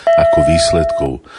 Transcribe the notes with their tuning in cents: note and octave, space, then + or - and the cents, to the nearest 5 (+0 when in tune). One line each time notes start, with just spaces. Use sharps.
E5 +20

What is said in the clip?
ako výsledkov.